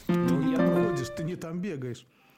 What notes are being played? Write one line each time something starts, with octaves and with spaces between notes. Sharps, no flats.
F3
C4
C4
F3 D5
F4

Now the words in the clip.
Но ты не там про... ходишь, ты не там бегаешь.